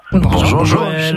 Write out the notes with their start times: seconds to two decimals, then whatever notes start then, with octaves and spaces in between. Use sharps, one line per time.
0.12 C2
0.31 A#2 D#3
0.50 A#2
0.59 D#3